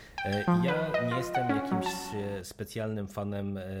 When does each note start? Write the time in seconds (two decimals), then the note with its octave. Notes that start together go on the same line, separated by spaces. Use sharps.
0.18 G5
0.33 G6
0.48 F3
0.68 B4
0.94 D#5
1.11 F4
1.35 F#5
1.49 C#4
1.71 F#3
1.86 A5